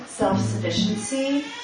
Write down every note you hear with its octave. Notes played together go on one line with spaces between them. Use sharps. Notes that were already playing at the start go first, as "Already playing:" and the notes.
C#4
A2 G3 B3
F#3 A3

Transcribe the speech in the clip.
Self-sufficiency.